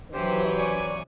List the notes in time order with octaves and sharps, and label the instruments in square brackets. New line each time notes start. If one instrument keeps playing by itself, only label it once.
[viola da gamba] E3 F#3 B4 [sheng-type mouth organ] G4 C5
[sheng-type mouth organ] D5 G#5 C#6